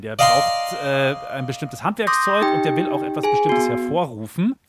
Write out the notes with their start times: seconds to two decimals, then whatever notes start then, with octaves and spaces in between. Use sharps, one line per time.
0.19 D5 D#5 F5 G5 A#5 C6
2.07 C6 D6 D#6 G6 A#6
2.42 D#4 G4 G5
3.23 G#4 G#5
3.49 B3 F#4